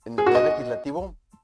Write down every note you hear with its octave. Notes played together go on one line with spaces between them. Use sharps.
G#4
F#4
D#5